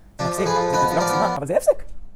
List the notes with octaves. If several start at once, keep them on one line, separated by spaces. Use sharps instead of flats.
F3 D4
F2
G#4 B4
F3
B3 B4 D#5
F3
A#4 D5
B3